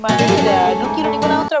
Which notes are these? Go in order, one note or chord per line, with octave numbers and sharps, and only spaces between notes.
B2 B3 C#4
A#2 A#3
G2 G3 A3
F#2 F#3
C#4
A3
G#2
A3
F#2 F#3 D4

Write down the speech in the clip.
manera. No quiero ninguna otra